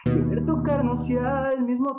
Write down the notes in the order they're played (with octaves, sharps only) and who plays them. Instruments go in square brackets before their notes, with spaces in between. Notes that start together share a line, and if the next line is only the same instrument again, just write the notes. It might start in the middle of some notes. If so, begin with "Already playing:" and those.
[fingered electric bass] D#2 [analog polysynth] B2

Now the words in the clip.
querer tocarnos y al mismo